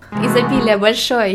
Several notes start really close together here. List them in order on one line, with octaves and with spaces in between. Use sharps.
G#3 C3 E3 A3 F#4